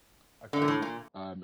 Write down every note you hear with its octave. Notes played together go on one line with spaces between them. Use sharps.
D3
A#2
A2
A#2